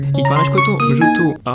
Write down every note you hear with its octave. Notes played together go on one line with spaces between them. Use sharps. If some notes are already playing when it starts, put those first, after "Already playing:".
Already playing: C#3
C#4
A#5
C#3 C6
C#3 C#6
A#3 D#6
D#4 G#5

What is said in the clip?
И това е нещо, което, между другото,